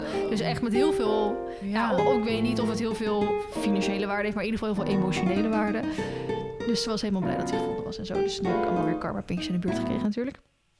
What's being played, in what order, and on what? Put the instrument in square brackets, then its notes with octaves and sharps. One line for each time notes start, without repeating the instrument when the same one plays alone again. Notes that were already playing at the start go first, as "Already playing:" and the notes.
Already playing: [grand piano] A3 C4 D#4
[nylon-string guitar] G4
G4
[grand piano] C4 F4 A#4 D5
[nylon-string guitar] G#4
[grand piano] A2 F3 A3
[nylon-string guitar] A#4
A4
A4
G#4
[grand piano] A#3 D#4 G#4 C#5
[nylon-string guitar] G4
[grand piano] D#3 F#3 B3 D4
[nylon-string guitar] F#4
F#4
F4
D#4
D#4
D#4
D#4
[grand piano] C3 E3 G3 A#3 D4 [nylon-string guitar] A4
[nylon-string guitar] A4
A#4
[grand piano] C#3 F#3 B3 D4 F4
[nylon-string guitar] A4
G4
[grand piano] A3 D4 F4 G#4 B4 [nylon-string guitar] F#4
[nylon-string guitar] D#4
D#4
[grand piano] A2 F#3 B3 [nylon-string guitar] E4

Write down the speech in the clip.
Zo. Dus echt met heel veel... Ja. O- ik weet niet of het heel veel financiële waarde heeft... maar in ieder geval heel veel emotionele waarde. Dus ze was helemaal blij dat hij gevonden was en zo. Dus nu heb ik allemaal weer karma pinkjes in de buurt gekregen natuurlijk.